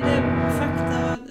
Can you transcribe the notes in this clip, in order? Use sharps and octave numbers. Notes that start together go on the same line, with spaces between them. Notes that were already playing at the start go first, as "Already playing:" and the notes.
Already playing: F#1 E2 B2
D#3
D#3
E3
D#3
E3